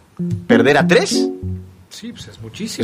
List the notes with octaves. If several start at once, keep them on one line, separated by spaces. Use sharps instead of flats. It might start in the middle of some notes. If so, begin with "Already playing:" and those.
F3
A#3 C#4 F#4
F3
A#3 C#4 F#4
F#2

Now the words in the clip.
¿Perder a tres? Sí, pues es muchísimo.